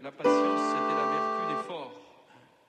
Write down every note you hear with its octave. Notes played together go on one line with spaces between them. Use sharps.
A3 D4 G4 B4